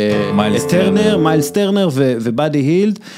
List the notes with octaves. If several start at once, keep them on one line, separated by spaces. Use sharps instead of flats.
F2 D3